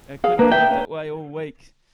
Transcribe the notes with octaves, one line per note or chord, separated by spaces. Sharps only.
G#4 F5
A#3 D4 B4
E5 G5
C#4